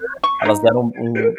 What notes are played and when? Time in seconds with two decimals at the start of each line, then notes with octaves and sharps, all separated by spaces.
0.24 C#6
0.45 D#4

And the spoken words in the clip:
elas deram um,